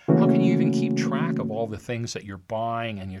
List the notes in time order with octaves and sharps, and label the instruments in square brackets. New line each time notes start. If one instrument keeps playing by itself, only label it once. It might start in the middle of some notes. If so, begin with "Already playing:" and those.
[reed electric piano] C#3 E3 A3 A#3 C#4 F#4